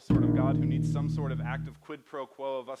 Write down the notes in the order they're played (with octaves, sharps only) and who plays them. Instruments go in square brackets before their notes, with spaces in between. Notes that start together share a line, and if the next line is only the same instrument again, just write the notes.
[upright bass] A#1 D#3